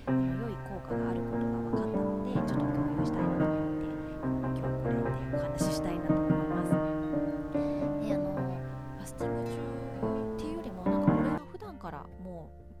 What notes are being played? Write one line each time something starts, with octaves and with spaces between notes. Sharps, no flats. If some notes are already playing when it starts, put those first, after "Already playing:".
C3 C4
A#2 A#3
A#2 A#3
A2 A3
G2 G3
D#2 D#3
C3
D3
D3
D#2 D#3
F2 F3
D#3 D#4
C3 C4
C3 C4
C3 C4
A#2 A#3
A#3
C3 C4
D3 D4
D#3 D#4
F3 F4
D#3 D#4
D#3 D#4
F3 F4
D#3 D#4
D3 D4
D3 D4
D3 D4
D3 D4
C3 C4
A#2 A#3
A2 A3
G2 G3
D#2 D#3